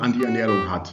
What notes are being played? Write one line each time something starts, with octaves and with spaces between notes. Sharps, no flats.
G4
F#4
G4